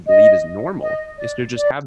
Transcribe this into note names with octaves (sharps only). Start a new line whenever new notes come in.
D#5
D#5
D5
D5